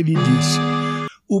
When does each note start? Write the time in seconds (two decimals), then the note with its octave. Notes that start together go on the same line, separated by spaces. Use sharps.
0.15 D#3 G3 B3 F4 G#4 D5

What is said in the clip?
ele diz: o